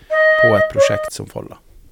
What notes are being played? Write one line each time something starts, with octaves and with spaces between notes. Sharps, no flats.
D#5
C#5
D#5